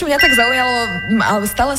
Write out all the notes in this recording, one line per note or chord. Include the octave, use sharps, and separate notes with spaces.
G6 B6 F7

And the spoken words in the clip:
čo mňa tak zaujalo, ale stále